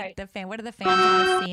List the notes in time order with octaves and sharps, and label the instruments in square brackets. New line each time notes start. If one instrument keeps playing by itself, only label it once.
[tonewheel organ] F#4 [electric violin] E6 G6